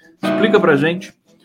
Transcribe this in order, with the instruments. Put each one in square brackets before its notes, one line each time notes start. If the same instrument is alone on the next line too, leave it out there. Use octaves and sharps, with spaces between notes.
[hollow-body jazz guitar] G3 A#3 D#4 F#4 D#5 E5